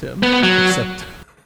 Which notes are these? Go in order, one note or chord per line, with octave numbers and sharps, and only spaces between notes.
B3
B3
F#3